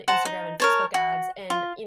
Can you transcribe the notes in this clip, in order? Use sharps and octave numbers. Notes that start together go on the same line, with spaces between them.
C5 F#5 A5 A#5
D#4
A#4 C#5 A5
F#4
F4